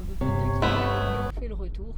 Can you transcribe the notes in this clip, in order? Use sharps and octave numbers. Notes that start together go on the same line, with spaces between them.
G2 C3 C#5
A3 B3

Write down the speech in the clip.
un peu plus de 2 km. Et on fait le retour.